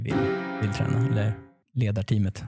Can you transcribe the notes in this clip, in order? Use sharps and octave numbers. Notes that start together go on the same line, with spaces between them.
C#3 E3 F#3 C4 G4